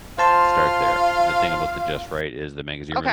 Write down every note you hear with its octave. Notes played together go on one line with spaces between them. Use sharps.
F4 C5 F5 A5 C6